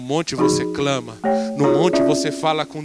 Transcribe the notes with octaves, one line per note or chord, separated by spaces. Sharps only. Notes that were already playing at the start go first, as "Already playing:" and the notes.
F3 D#4 F#4 G#4 B5
A3 G4 C#5 G5
D#4 F4 F#4 G#4 C#5 A#5
C4 C#4 E4 F4 D5 E5